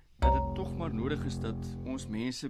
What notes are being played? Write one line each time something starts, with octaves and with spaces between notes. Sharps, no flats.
F1 C2 C#5 A#5